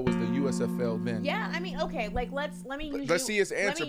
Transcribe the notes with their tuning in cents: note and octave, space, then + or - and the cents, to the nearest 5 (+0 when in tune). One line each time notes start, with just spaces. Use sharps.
F3 +40 A#3 +0